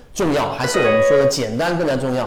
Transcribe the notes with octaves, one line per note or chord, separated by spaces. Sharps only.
B4
D#5
C#5